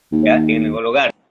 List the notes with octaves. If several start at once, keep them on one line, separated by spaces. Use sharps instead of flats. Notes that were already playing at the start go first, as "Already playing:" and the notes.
D#2